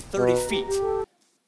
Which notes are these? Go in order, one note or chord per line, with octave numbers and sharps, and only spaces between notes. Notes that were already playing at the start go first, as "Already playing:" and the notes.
B2 B4
A#5
G4
G4
A4